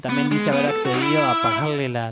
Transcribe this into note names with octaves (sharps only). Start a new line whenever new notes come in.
B3
G#3
B3
A4
F#4
D#4
E4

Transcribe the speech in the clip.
también dice haber accedido a pagarle la,